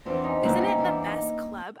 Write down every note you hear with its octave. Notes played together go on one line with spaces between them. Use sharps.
E2 C4 D4
C#4 D#4
B2 G3 A#3 D4 E4
C#4 D#4
E2 D4 E4
D#4